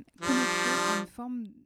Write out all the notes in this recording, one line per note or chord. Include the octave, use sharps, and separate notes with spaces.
F3 G3 D4